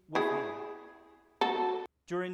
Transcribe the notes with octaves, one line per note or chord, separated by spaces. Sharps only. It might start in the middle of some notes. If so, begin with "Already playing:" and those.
E4 G#4
F#4 A4